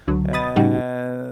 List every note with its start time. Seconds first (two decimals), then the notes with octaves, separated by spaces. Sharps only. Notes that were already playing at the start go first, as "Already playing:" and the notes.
0.07 C#2 D3 F#3
0.33 B5 D#6 A6
0.56 A2 C#3 G3 D#4 F#4 G4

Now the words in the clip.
Eee,